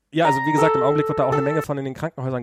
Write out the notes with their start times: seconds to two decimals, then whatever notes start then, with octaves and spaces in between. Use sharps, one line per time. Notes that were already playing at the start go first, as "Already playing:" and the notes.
0.25 A#5
0.58 A4
1.32 A4